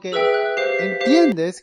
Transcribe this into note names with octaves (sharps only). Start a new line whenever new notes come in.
G#4 B4 E5 G5 E6
F#6
G4 C5 F5 C7
B6
G4 C5 F5 C7